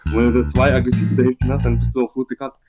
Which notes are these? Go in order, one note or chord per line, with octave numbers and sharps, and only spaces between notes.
D2
A#1 F2 G3
A2 F3 F#3 G#3
G1
A#1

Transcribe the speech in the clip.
Und wenn du da zwei Aggressive da hinten hast, dann bist du auf rote Karte.